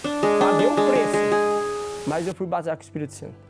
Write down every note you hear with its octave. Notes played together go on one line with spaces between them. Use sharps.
D4
G#3
D4
D4
G#3
G#3
G#3
G#4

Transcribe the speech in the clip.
Paguei o preço, mas eu fui batizado com o Espírito Santo.